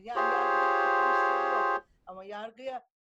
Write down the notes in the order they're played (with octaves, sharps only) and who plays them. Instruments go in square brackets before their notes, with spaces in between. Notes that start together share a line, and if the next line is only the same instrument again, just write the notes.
[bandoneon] F4 G4 G#4 C5 C#5